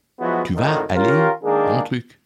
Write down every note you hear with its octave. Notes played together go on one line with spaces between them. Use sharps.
F3 F#3 G#3 B3 E4 F#4
G#1 F2 A2 D3 D#3
C#4 F4 G4 A#4
D#3 G#3 A#3 D4 D#4 G#4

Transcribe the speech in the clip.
Tu vas aller dans mon truc.